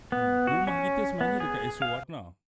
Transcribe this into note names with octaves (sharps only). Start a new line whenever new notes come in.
B3
F#4
C#4
B3
G#4
F5